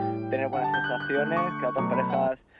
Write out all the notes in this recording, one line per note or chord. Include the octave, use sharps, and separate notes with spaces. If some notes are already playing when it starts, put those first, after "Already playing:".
Already playing: A2 G3 G5
D3 G3 F#5
A5
G6
F#6
F#6
D3 A3 F#6
F#6
C#6
B2 F#3 A3 C#6
B5
F#5